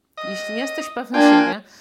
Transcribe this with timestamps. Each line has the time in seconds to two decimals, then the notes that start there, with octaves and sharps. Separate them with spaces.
0.17 D#5
1.14 A#3 D4 F4 G5 G#5